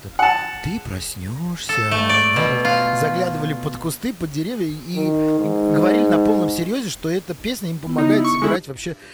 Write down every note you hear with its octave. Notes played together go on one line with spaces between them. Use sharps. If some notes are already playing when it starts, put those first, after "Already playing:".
F#5 A5
A4
A3
D5
B2
F4
D#3
G#2
B3 E4
C#3 D#4
E4
C#6
G#3 E4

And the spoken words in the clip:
Там, ты проснешься, она раз... Заглядывали под кусты, под деревья и, говорили на полном серьезе, что эта песня им помогает собирать вообще